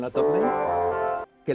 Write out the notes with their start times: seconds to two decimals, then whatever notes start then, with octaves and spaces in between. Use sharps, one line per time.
0.14 D2
0.39 D3 G3 C4
0.64 F2
0.89 C3 A3 F4 A4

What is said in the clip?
la top lane, que